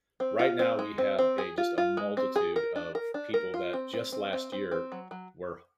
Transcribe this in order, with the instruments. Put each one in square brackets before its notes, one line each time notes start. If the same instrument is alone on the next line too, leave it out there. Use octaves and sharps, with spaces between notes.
[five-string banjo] C4
F4
C4
G#3
C4
C4
G#4
F4
F4
G#3
C4
G#4
A#4
D4
A#4
D4
A#4
F4
C4
C4
C4
C4
C4
C4
F#3
F#3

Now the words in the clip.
Right now, we have a just a multitude of people that just last year were